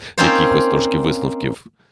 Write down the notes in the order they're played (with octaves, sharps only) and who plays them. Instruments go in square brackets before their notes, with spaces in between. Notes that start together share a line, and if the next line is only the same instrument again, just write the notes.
[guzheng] A#3 C4 C#4 D#4 F4 C5